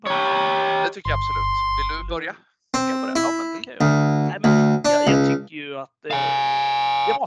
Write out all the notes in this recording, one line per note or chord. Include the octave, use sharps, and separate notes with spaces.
G4 C#5
G1 C6
C4
E4
D2
D2
D4
C#2
F5 G#5